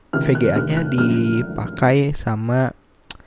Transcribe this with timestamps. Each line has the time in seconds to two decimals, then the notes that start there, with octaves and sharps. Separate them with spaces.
0.13 C#2 C3 D#3 F6
0.35 F#6
0.56 F1 D#2 D3 F6
0.77 F#6
0.98 G#1 F#2 D3 F3 F6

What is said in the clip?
VGA-nya dipakai sama